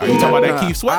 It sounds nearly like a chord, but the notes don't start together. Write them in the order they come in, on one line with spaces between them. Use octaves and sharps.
G#4 F#4 B3 A#3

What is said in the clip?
Are you talking about that Nah, Keith Sweat?